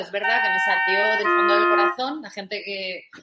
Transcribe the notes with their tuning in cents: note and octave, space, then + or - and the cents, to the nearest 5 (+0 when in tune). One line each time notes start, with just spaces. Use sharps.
G5 -35 A#5 -30
F4 +0 D#5 +20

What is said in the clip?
Es verdad que me salió del fondo del corazón. La gente que